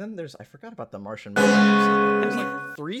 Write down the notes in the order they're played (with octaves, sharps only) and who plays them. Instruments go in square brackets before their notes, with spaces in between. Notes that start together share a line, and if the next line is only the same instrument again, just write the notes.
[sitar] C#3 B3 C#4 [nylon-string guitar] G#3 C5 [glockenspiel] F#6